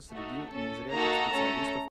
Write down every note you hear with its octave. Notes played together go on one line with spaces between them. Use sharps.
A3 D#4 F#4
C#4 A4
A#3 D#4 F#4 A4 A#5
A3 C#4 A4